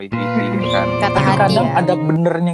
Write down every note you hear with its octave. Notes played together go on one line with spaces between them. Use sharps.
A#2 F4 B4
E2 C5 D5
C#3
D#4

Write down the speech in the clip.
intuisi Mm-mm. gitu kan Kata tapi hati kadang ya. ada benernya